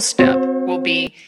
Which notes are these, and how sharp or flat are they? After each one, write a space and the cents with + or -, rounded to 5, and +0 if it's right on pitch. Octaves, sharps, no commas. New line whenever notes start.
C4 -5 F#4 -35 C5 +45